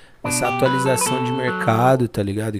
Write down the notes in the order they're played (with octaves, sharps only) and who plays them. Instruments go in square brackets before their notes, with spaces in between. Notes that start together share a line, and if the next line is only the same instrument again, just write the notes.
[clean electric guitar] B2 D4
G4
F#3 B4
A4
B4
B2 A4
F#3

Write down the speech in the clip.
essa atualização de mercado, tá ligado?